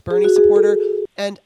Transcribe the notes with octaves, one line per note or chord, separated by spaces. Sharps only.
G#4
F#4
G#4
A4